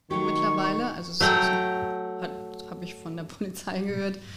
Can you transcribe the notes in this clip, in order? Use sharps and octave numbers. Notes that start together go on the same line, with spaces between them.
D#3 F#3 A3 G4 C#6
F#3 A3 G5 A#5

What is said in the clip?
mittlerweile. Also es ist, habe ich von der Polizei gehört,